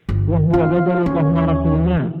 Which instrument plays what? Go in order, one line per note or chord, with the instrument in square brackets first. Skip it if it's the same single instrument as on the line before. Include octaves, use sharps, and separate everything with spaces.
[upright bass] G1
[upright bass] C4 [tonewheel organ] F4
[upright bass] D#2 [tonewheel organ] C#4